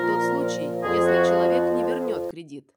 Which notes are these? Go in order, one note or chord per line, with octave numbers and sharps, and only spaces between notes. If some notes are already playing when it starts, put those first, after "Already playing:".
Already playing: A#2 F3 A#4
F2 F3 G#4
F#4